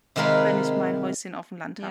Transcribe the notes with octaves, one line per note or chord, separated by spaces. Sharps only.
C3 D#3 G#3 F4 A#4 B4